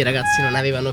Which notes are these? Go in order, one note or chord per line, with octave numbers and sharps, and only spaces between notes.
G#5